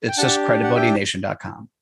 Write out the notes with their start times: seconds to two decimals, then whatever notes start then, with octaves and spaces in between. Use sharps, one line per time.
0.08 G5
0.18 D4 G4 F#5 A5
0.64 F#5
0.75 D4 G4 E5 G5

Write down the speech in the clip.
It's just credibilitynation.com.